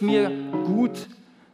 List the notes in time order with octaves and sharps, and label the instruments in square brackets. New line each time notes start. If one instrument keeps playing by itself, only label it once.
[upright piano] C#3 [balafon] C#4
[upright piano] F#3 C#4 [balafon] D#4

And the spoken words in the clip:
mir gut,